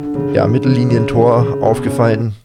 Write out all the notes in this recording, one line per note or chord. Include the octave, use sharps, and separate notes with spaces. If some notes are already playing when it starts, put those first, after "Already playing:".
Already playing: D3
C#3
C#3
C#3
C#3
C#3
C#3
B2
C#4